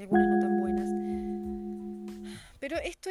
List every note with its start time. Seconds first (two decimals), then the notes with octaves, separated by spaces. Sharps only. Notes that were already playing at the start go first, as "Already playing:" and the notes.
0.12 G#3 F4 F#5 G#6